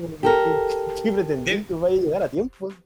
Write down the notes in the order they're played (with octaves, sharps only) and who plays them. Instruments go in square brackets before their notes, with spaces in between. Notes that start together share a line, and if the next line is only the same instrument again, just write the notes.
[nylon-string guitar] G4 A4 A#4